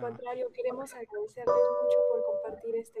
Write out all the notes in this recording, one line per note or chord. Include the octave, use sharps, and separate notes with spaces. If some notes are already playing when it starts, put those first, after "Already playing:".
B4 D5